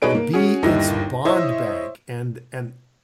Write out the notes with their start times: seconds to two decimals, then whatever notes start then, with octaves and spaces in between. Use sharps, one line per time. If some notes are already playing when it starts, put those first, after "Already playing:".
0.02 B2 D#4 G#4 B4 C#5 D7
0.15 A#3
0.33 C#4 F#4 G#4
0.63 G1 D#2 G3 D#4 E4 A#6
1.25 E4 C5 C#5 D#5 E5